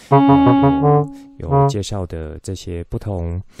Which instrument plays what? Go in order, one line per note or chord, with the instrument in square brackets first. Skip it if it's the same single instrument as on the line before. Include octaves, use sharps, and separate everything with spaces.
[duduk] C#3 [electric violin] C#4
[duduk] C#3
B2
C#3
D3
C#3